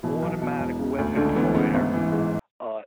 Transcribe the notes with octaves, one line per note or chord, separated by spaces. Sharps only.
B2 E3 E4
B1
B2
E1
C#3
D2
C#2 D3 D4
E3 B3
C#3 B3
G#1 B3
E3
G#2